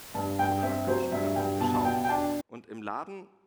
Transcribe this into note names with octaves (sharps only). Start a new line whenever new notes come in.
G2 A5
G2 G5
C4 E5
F#3 C5
G2 E5
G2 G5
B2 A5
A5
B2 G5
G5
D4 A5